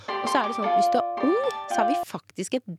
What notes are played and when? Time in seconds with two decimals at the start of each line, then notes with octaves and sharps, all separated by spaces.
0.08 G4 D5 C6
0.26 C6
0.44 D6
0.63 F4 A4 D5
1.17 G4 C6
1.20 D5
1.44 A5
1.70 F4 D5 G5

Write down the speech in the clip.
Og så er det sånn at hvis du er ung, så har vi faktisk et